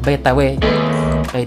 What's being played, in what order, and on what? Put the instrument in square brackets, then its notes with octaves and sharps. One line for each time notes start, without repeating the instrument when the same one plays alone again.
[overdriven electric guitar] D#2 [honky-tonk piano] G#3 A3 B3